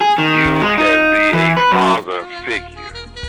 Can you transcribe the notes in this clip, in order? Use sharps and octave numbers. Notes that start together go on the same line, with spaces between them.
G#4
D#3
G#3
D#4
E3
B4
F#2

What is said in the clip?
you can be a father figure